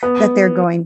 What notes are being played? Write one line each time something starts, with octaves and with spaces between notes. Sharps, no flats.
B3